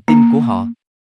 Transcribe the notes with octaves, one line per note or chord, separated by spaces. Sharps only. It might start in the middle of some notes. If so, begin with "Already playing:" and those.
A#3